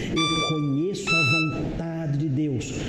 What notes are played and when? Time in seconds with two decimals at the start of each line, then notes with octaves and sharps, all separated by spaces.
0.17 D6
1.07 E6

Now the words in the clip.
Eu conheço a vontade de Deus.